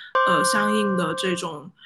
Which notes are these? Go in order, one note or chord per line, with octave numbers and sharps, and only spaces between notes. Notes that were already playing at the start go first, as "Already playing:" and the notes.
C5 C6 D6 G6